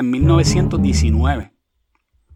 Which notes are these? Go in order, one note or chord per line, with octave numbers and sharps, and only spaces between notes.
E2 C#3
D1 A1 D2 G#3
F2 G3 A3
D#2